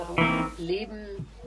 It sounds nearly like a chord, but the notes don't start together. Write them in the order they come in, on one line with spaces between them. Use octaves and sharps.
E3 A#3 C4 D#3